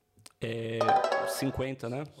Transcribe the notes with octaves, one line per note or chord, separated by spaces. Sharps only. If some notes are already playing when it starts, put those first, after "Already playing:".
D#5
G5
B4
E5
C#5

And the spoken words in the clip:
é 50, né?